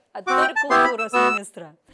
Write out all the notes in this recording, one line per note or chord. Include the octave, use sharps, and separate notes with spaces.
C4 F#4 D6
G5
A5
B3 E4 G4 C6
B5
E6
B3 F#4 E6